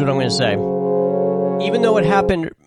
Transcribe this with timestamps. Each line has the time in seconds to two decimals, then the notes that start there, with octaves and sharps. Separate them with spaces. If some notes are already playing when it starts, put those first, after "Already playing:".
Already playing: C#3 F#3
0.19 F#4 A4
0.49 G#4 C5
0.80 G#4 C5
1.09 A4 C#5
1.39 A4 C#5
1.69 G#4 C5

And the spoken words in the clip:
what I'm gonna say. Even though it happened